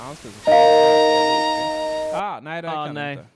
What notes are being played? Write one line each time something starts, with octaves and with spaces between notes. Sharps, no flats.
D#4 A#4 D#5 F5 A#5